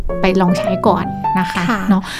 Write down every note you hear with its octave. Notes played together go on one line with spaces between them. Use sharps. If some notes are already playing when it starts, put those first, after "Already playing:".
F3 C#5
F3
B2 D5
D#5
B2 E5
G2
D3 G5
A5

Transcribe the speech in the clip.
ไปลองใช้ก่อนนะคะค่ะเนาะ